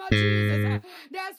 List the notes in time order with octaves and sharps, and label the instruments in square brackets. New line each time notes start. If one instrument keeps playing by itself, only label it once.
[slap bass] G#2